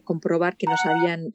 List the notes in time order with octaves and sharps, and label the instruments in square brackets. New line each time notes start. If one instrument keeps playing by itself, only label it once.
[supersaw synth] F#5 [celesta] A#5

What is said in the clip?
comprobar que nos habían